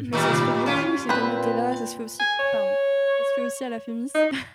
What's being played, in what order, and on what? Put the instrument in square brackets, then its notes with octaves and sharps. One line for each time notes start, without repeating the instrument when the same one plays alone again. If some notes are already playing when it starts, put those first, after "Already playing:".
[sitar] A2 D#3 G3
C#4 F4
[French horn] A#2 [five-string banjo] C4 B4
[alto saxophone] G#5
C#5
D#4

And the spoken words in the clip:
Mais ça se fait beaucoup, ces comités-là. Ça se fait aussi. Pardon. Ça se fait aussi à la Fémis.